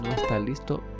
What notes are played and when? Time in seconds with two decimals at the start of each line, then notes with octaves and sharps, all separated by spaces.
0.04 G3
0.11 A3
0.17 G#4
0.23 C5